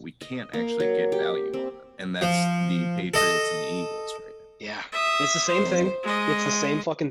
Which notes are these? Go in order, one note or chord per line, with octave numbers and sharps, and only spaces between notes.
D#5
A#3
F#3
G4
C4
F3
A4 D#5
E5 D#6
C5
G#3 D#5